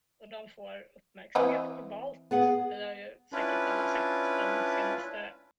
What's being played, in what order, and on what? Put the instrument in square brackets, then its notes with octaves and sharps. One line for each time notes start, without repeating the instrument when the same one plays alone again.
[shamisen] E3 C4 D#5
[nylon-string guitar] B3 G#4 F#5
[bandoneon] C#4 D4 E4 F4 B4